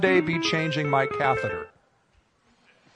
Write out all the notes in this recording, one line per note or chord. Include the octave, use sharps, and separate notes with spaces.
C#4
E4
D#4
E4
G#4
C5
A4
G#4
A4
C5
A4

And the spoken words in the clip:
day be changing my catheter.